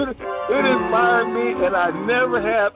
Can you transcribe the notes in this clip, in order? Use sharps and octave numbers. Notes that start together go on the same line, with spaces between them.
G4 C5 D5 F5
F3 F#3 A3 F#4 C#5 A5
F#4
C4 D4
D#3
F4